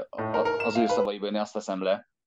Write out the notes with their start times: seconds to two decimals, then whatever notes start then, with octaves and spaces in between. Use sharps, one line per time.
0.18 A2
0.34 A#4
0.45 A#4
0.60 E7
0.75 F5
0.89 B4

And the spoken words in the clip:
az ő szavaiból én azt veszem le,